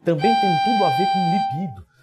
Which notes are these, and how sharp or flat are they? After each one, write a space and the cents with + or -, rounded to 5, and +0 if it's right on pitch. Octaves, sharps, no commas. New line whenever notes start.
G5 +5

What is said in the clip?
Também tem tudo a ver com libido.